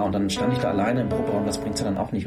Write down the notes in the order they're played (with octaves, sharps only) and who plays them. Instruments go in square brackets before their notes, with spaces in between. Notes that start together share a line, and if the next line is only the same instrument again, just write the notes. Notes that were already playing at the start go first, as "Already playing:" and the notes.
Already playing: [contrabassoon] A2
D3
[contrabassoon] C#3 [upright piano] B3
[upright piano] A3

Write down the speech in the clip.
Und dann stand ich da alleine im Proberaum, das bringt's ja dann auch nicht.